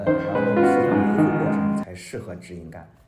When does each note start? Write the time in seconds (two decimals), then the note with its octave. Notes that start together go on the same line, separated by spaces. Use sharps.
0.07 D#3 C5
0.35 G#3 B4
0.57 F4
0.63 B3 F#4
0.91 G#2
1.18 D#3
1.46 G#3